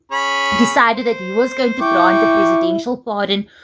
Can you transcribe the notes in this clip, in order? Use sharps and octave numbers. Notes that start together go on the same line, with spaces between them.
C#4 G#4 B5
C5
E4 G5 C#6 D6